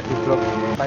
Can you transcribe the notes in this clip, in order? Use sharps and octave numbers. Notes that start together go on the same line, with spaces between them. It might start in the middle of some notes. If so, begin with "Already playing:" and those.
Already playing: A2
F4